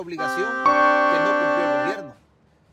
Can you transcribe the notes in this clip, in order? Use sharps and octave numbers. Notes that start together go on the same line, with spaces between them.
C4 G4 G5
D4 C#6